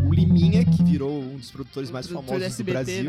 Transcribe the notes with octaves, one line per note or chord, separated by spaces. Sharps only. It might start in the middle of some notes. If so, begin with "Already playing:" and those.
Already playing: F#1 F#2 C#3
E3
F3
E3
F3
E3
F3